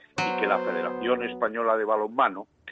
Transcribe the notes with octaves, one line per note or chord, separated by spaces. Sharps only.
F#3 B3 C5